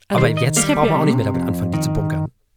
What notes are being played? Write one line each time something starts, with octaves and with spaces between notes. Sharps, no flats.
D#3 C5
D#5
G3 F5
C3
F2
D#3